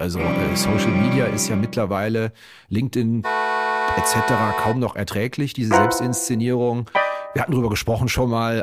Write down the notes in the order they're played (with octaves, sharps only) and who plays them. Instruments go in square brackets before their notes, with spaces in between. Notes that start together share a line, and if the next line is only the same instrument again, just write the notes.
[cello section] C3 D#3 F3 G3 C#4
[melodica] A3 F#4 B4
[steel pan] E4 F4 B4 C5 F#5 A#5
D5 D#5 G5 B5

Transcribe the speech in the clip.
Also äh, Social Media ist ja mittlerweile LinkedIn etc. kaum noch erträglich, diese Selbstinszenierung. Wir hatten darüber gesprochen schon mal.